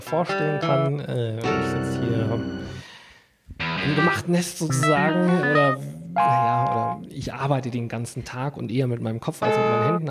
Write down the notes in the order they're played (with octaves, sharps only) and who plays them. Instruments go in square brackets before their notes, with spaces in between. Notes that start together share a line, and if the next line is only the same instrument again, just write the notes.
[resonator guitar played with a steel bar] B2
G3
E3
[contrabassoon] C2 [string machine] F#2 C3 F#6 [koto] F#3 A4 A#4
[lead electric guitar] E2
F#2
[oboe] G4
[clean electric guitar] C3
E5
F#3
D#4
F#4
B3
D#5
[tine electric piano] F5 G#5 C6
[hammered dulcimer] G#3 [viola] A4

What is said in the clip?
vorstellen kann, äh, ich sitze hier im gemachten Nest sozusagen oder ja oder ich arbeite den ganzen Tag und eher mit meinem Kopf als mit meinen Händen,